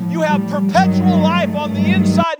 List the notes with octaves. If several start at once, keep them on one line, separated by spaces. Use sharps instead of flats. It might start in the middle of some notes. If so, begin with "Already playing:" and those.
Already playing: A2 F3
G3
G2 D#3 F#3 A3
G2 D#3 F#3